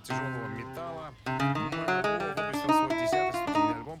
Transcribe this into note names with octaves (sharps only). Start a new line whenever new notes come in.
C3
C3
C#3
D#3
E3
F#3
G#3
G3
G#3
D4
D#4
E4
F#4
F4
D4
D#4